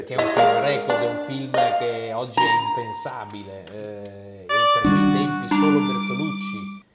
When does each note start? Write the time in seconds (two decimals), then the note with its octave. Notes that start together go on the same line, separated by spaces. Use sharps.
0.18 E4 C#5 D#5
0.37 G#3 A#4 F5
0.90 D4
1.54 D#5 F5
2.37 A#5
4.50 D5
4.85 D#3 G3 D4 F#4
5.51 G3 D4 A#5 D6